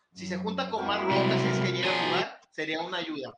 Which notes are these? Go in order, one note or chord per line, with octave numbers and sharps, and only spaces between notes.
F#2
G3 G#3 A#3 C4 E4 F#4
B1 C3
A#4
F3 F#3 D4 G#4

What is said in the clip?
Si se junta con más rocas, si es que llega a jugar, sería una ayuda,